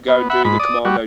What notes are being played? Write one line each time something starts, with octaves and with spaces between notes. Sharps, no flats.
B3
E5 F#5 B5
G#2 B5
D5 D#6
G3 F#4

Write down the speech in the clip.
go and do the commando